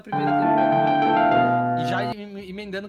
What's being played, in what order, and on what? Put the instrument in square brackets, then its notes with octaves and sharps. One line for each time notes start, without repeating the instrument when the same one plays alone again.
[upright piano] D3 [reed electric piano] G5
[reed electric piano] F5
[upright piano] A3 E4 A4 [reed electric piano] A5
[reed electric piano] G5
[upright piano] D3 [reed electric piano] G5
[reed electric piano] G5
[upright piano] A3 E4 A4 [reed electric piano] G5
[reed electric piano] F5
[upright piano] B2 [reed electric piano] F5